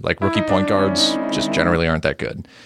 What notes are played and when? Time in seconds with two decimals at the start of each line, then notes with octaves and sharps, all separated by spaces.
0.22 E4
0.35 D#4
0.49 D#3 G#3 C4 D4 E4
0.78 C#4
0.99 D#4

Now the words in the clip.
Like rookie point guards just generally aren't that good,